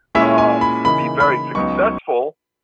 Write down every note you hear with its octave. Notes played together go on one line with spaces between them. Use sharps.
A#2 G#3 C#4 E4 E5
G#5
B5
C#3 E3 A#3 D#4 B5
B5
C#2 C#3 F#3 B3 D#4 C#6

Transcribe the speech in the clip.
uh, be very successful